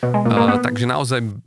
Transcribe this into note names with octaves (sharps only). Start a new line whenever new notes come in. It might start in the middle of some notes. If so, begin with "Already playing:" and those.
B2
G#3
A#2
A#3
B3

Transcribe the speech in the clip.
Uh, takže naozaj